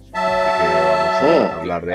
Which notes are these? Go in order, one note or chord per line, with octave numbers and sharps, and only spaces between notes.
F#3 E5 A5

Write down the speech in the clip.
Así que vamos a Mm, hablar de.